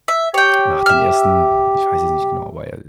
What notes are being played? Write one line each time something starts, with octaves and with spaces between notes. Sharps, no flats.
E5
G4 C#5 G5
E5 F6